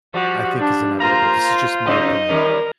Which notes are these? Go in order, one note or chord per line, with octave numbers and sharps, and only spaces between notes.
F3 G3 F#4
D4
A#3 F4 C5 F5 A#5
C#3 F#3 C4 D#4 D#5
D#3 G3 C#4 A#4